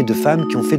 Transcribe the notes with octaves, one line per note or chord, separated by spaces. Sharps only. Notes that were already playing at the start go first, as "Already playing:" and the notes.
Already playing: A3
F#4
D#4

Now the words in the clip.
et de femmes qui ont fait